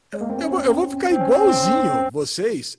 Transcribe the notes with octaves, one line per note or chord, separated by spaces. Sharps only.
G#3
A#3
C4
C#4
C4
C4
C#4
C4
C4